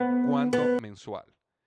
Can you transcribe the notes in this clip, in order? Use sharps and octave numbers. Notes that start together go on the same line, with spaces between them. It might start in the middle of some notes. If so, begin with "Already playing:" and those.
Already playing: B3
B3